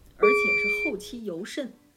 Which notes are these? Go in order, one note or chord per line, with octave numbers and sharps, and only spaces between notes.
G#4 D7